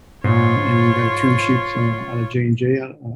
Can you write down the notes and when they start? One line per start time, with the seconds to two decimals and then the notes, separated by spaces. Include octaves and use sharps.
0.24 G#2 F4 C#5 C6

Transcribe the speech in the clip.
and we got a term sheet out of J and J,